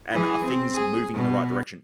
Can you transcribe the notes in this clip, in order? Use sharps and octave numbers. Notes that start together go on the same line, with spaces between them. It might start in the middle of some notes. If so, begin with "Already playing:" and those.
E3 G#4
C4
G#4
B2